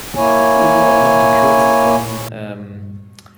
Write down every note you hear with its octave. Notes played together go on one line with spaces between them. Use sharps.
A#3 E4 C#5 G#5